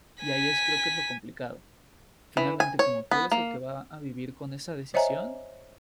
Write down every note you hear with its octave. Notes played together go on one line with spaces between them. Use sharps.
G#5 B6
E3
G#5
C#5
B3
A#3
C5 C#5 D#5 E5 G#5 A#5